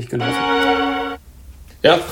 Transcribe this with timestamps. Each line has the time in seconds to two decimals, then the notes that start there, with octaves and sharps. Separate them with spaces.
0.20 C#4 A#4 F#5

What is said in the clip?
ich genauso. Ja,